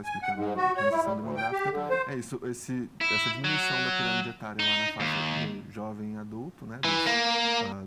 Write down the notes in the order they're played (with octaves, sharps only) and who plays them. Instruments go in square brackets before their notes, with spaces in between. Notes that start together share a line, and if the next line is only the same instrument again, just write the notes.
[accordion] G#5
F#5
G#2
F#4
C#5
E4
G3
D2
G5
G4
D3
C5
[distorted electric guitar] E4
F#3
D#4
D#2
[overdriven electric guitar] E3
A#3